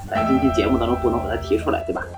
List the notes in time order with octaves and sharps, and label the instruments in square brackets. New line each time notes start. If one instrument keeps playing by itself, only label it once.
[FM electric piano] E2 A3 [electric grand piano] E5 G5 E6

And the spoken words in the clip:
咱今天节目当中不能把它提出来，对吧？